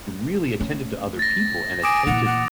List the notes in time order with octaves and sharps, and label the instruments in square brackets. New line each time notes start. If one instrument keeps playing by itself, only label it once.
[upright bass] A3 C#4
[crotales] A6 A#6
[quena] G#5 [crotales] D6 D#6 D7
[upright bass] A#2 E3 [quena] F#5 [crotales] D7 F7
[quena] F#5